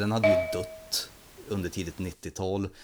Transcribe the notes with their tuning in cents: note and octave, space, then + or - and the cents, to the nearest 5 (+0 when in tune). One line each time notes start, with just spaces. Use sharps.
D#5 +45